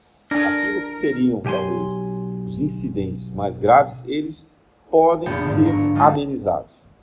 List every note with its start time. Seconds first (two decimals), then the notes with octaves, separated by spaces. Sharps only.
0.31 D4 A#4 G#5
1.45 B1 G4 G5 G#5 C6
5.26 F1 A#1 B3 F#4 G5 C#7
5.43 G1 G#2 D3 F3
5.65 A#4 C#6
5.95 F#3 G#3 D4 D#4 F4